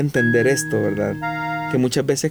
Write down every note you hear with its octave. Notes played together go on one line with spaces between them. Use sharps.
D#3 D#4 G#6
F5 A#5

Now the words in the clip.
entender esto, ¿verdad? Que muchas veces